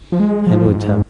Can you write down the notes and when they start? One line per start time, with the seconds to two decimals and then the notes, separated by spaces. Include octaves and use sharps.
0.12 F3
0.20 G#3
0.47 F3
0.66 F2
0.75 G#2